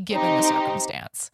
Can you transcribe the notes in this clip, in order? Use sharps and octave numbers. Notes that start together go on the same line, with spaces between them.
C4 D#4 G4